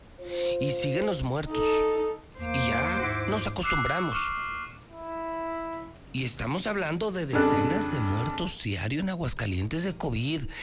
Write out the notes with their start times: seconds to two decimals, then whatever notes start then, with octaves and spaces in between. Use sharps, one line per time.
0.20 F4 C5
1.48 D#4 A4
2.39 E2 A#3 C5 D6
3.00 D#2 G#2 E4 F#4
3.63 D6 E6 F#6 C7 C#7
4.12 C#6 D6 F6 C#7 D#7
4.91 E4
7.33 F2 C#3 G3 D4 A4 F#6